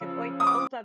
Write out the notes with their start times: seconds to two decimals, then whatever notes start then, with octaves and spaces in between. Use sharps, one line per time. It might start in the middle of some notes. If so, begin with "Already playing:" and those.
Already playing: C#3 F3 E6
0.40 D#6
0.47 D6